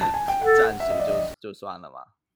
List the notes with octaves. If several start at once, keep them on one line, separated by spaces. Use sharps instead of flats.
A5
G#5
G5
A4 F#5
E5
D#5
D5
D#5